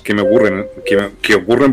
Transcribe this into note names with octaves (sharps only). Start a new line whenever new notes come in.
C5
B4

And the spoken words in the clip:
¿Qué me ocurren? ¿Qué, ocurren?